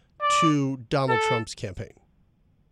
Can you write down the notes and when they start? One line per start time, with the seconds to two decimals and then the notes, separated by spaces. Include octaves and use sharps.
0.22 D5
1.09 A4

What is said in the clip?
to Donald Trump's campaign.